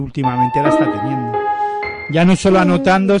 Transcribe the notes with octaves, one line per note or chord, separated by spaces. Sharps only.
A5
D#4
G#4
G#4
C7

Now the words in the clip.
últimamente la está teniendo. Ya no solo anotando,